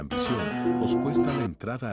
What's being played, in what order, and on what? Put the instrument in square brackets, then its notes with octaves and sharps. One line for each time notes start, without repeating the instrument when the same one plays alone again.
[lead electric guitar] B3
A3
G#3
B2
[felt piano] F4
F4
F4